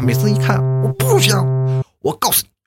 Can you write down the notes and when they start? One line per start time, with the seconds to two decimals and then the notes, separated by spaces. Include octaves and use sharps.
0.03 A#2
0.07 C3
0.99 C3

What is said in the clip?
每次一看，我不想，我告诉你，